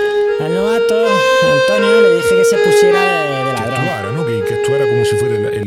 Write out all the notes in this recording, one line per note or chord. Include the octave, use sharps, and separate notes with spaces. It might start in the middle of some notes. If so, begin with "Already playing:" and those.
Already playing: G#4
A#4
C5
A#4
A#4
G#4
G4
G4
G4
A#4
G#4